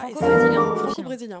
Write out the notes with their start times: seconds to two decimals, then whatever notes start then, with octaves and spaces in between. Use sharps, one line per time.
0.21 F2 D3 A#4 F5
0.33 E3 G3 B3
0.57 G#3 A3 D6
0.73 F#4